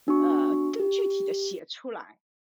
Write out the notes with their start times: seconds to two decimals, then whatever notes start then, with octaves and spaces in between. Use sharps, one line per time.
0.07 B3 D4 F#4 C#6
0.80 G4